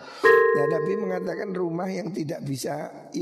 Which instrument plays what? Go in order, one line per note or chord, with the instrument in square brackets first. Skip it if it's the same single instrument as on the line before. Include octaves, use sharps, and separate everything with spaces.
[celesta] G4 A4 A#4 C6 G#6 A#6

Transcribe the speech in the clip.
Dan Nabi mengatakan rumah yang tidak bisa,